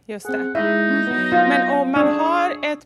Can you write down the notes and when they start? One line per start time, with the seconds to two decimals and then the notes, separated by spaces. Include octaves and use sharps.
0.25 C4 G#4 F#5
0.55 G#3 D#4 E4 E5
1.07 F#3 B3
1.32 F4
1.96 D4 G#4 C#6 E6